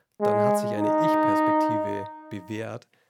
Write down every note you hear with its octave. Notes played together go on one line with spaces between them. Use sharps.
G#3
D#4